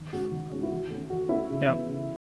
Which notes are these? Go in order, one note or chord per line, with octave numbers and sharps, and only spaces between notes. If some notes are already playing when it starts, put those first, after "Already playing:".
Already playing: D#3
G#3 C#4 F#4
D#3
G#3 C#4
E4
E3 F#4
A3 C#4
E3 F#4
A3 C#4 E4
C#3
E3 B3
C#3